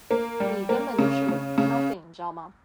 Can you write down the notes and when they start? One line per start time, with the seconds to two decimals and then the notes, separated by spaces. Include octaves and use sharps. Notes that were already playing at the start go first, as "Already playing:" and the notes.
0.11 A#3
0.40 G3
0.69 A#3
0.99 C#3
1.29 C#3
1.58 C#3